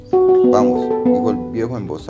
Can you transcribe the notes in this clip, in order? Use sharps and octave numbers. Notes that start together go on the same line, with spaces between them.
F#4
F#4
B3
B3
A4
A4
B3